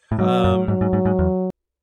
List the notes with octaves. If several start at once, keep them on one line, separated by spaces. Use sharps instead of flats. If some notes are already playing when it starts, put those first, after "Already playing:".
A2
G#2 F#3
F#2
G#2 F#3
G#2
G#2
G#2
E2